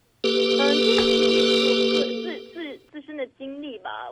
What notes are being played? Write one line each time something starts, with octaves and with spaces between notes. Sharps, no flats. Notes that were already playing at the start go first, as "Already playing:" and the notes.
A#3 G4 A4 B4